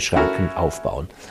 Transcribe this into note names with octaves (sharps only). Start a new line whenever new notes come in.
C#4 E4 F#4 A4 A#4